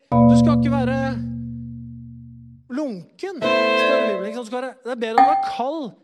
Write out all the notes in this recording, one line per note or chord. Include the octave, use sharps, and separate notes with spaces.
D#2 B2 A#3 D5 F5 B5
A3 B3 E4 C5 E5
D5 G#6
G5